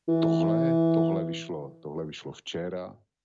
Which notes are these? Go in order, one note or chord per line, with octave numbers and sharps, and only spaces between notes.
E3